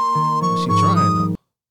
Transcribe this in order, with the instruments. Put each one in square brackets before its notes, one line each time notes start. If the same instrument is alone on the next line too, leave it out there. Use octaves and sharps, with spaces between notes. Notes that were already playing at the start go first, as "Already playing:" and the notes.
Already playing: [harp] A#3 [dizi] C6
[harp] D#3
[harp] F3 [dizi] C#6
[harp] G#2 [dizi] C#6
[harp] G3 [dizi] D#6